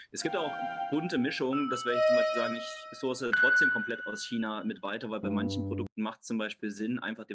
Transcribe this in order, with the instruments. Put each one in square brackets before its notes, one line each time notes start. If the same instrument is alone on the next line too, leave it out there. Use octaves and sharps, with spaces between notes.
[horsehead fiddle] F5 G5
[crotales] E6
[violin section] D#5
[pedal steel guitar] F#6
[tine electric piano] G2